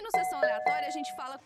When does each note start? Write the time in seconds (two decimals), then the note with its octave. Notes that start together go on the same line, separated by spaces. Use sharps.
0.14 F#5
0.43 D#5
0.66 F#5